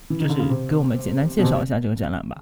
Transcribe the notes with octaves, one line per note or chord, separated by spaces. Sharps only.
E3
D#3
D3
C#3
C3
B2
C3